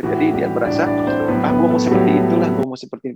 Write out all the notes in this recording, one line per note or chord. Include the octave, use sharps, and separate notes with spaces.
A2 E3 F#4
G3 G4
A2 E3 D4 D5
D4 D5
D5
C4 C5
A4
A2 F#3 B3 B4
B3 B4
A3 A4
F#4
A2 F#3 G3 G4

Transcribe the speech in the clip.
Jadi dia merasa ah gue mau seperti itulah gue mau seperti ini.